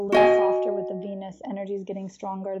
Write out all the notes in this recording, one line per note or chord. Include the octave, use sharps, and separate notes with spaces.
F#4 D#5 G#5